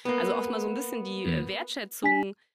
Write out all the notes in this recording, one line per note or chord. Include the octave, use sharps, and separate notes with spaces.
A#3 B3
D4 G#5 B6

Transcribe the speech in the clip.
Also auch mal so ein bisschen die äh, mhm. Wertschätzung